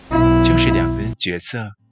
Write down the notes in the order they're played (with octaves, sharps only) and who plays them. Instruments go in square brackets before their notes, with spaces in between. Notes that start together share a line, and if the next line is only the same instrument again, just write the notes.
[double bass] B1 E4